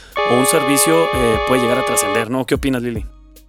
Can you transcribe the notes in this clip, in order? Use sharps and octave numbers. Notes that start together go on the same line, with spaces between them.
G#4 D5 C#6